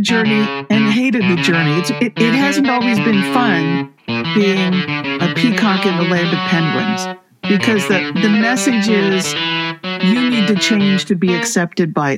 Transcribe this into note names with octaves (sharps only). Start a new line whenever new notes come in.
F#3
C#3
C#3
B2
C#3
D3
E3
G3
A#3
G3
D3
C#3
A#2
E3
F#3
E3
D3
D3
C#3
D3
E3
F#3
E3
F#3
G3
E3
F#3
E3
G3
F#3
F#3
A#2
C#3
D3
E3
A#3
G3
G3
G3
F#3
E3
E3
D3
E3
F#3
F#3
E3
D3
E3
D3
A#3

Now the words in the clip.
journey and hated the journey. It's, it, it hasn't always been fun being a peacock in the land of penguins because the, the message is you need to change to be accepted by